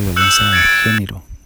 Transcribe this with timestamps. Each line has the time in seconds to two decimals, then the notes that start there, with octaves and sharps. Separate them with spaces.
0.16 E6 F#6 G6 C#7 E7 F#7
0.53 G#6 A6 C#7 D7